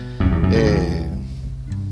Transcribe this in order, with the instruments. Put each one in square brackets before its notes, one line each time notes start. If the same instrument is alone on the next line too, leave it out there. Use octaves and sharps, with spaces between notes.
[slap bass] F#2
E2
F#2
C#3
E2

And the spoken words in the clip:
Eh,